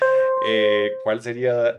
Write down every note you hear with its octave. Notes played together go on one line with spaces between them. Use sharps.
C5